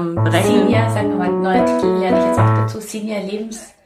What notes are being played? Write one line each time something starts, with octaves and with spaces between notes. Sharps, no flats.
A2
G#3 D4
A2
G#3 D4
F#3
B3 E4
F#3
B3 E4
A2